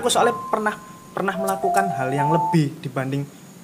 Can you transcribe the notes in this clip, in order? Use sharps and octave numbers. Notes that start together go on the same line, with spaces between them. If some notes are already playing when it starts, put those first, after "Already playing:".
C6
E5
G5
F5
G5
A5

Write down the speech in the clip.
aku soalnya pernah pernah melakukan hal yang lebih dibanding